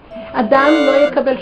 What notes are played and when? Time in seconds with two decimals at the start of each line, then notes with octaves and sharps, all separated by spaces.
0.11 E5
0.54 D4 D#4 A4 B4 C5 F5 F#5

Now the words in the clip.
אדם לא יקבל